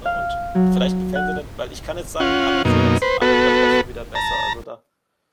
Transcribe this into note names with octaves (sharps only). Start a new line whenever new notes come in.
F5
F#3
F#5
C#4 F4 F#5
F#2 B2 A#3 D#4
B4 C5
B3 F#4 A4 B4
A5 A#5